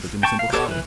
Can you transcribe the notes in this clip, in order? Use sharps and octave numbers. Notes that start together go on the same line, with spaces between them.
G5 A5 C#6
F5
G4 A4 C#5
E3 B4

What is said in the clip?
to tě musím pochválit.